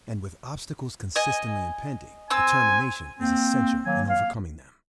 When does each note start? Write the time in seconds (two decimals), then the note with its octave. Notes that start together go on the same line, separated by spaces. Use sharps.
1.16 D#5 G#5
2.30 C4 G#5 E6
3.20 A#3 C4
3.84 D#3 F#3 A#3 G#5
4.09 F5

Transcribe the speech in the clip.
And with obstacles consistently impending, determination is essential in overcoming them.